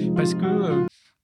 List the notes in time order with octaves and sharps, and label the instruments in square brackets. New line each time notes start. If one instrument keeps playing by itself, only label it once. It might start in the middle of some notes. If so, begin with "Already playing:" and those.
Already playing: [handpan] C3 F3 G#3 D#4
[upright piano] F4
F#4
F4